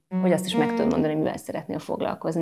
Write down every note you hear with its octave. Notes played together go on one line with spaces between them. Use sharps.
F#3
A#3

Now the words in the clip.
hogy azt is meg tudod mondani, mivel szeretnél foglalkozni.